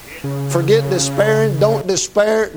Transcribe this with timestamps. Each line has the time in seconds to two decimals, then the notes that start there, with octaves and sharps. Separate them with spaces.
0.24 C#3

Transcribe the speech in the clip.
Yeah. Forget despairing. Don't despair.